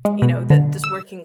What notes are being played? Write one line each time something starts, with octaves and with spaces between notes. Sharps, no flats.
G#3
B2
D3
E6